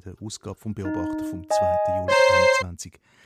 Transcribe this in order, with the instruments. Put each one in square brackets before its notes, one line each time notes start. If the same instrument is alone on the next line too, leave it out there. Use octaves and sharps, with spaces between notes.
[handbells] D#4
D#5 G#5
[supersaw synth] C5 C7 [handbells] C#5 A#5